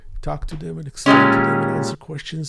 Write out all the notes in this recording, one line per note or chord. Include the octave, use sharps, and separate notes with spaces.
A#2 G3 G#3 C#4